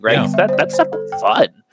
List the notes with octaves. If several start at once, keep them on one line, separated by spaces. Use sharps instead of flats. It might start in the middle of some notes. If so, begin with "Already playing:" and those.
D3 G3 B3 G5
E5
C5
D5
C5
A4
G5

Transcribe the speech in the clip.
right Yeah. that that stuff fun